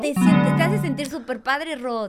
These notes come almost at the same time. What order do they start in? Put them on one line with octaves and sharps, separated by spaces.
F#3 B3 G#3 D3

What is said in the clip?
Te, siente- te hace sentir súper padre, Rod.